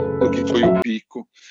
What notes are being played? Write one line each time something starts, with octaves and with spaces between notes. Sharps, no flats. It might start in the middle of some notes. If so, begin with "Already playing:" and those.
Already playing: F#2 C#3 A4 B4
F#2 B4
F#3 E5